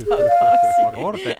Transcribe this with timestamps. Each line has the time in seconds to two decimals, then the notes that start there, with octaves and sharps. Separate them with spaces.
0.06 G#4
0.17 D5
0.28 F5